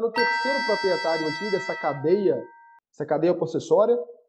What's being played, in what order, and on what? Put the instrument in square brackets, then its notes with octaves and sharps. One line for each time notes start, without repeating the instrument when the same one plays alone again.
[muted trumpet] E5 [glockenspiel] A#5 G6 B6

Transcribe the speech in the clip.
no terceiro proprietário aqui dessa cadeia, essa cadeia possessória,